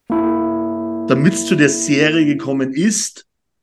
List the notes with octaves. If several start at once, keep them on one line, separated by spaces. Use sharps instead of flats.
A#3 E4